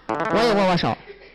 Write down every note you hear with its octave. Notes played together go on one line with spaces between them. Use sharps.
A2
D3
E3
A3
E3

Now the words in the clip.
我也握握手。